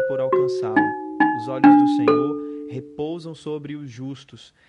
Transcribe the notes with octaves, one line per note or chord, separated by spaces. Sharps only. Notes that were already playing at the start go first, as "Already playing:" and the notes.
Already playing: C5
F#4
D#4
D#4
D4
A4